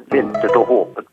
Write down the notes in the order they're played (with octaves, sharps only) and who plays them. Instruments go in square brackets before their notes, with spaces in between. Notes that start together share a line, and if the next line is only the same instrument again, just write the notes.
[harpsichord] G#2
E5
B4